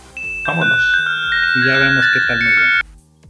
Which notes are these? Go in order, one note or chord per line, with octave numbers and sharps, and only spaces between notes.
E7
G6
F#6
G6
F6
A#6
E7
G#6
F#6
A6
C#7
F6